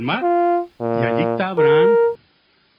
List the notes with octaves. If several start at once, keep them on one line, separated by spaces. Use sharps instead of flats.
F4
A#2
A#4